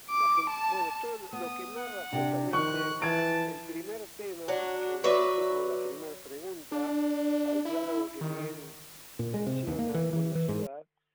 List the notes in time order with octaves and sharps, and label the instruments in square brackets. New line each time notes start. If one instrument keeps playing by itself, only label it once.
[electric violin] D6
A5
[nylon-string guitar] B3 [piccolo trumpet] D#6
[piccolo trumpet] F#5
[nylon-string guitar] C3 G4 [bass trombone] D4
[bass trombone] D#3 [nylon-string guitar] F3 [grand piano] C#6 [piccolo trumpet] F#6
[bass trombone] E3 [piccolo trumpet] A5 [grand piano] G#6 D7
[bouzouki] F#3 D4
F#3 B4 D5 E5
[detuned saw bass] D4
E4
D#3
[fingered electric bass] A#2
G#3
C3
D#2
A#3
E3
E3
E3
G#2